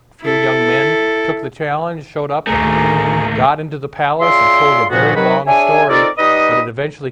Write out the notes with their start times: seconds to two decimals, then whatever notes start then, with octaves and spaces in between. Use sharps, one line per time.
0.22 E4 A4
2.47 D2 A2 D#3 A3 A#3 G#4 A#4
4.21 F4 G#4 C#5 D5 E5 C6
4.90 D2 G2 A#2 F3 B3 F#4
5.16 D#3 F#3 F#4 B4
5.47 D4 G#4 C#5 E5 G#5
5.89 C4 D#4 F4 A4 A#4 D5
6.18 G3 D#4 B4 D#5 B5 D#6